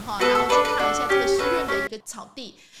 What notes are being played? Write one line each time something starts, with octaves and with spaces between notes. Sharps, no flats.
B3 F#4 A4 B4
A4
D4 A4 B4
B4
D4 F#4 A4
C#4 G4
C#4 F#4 A4 B4
C#4 G4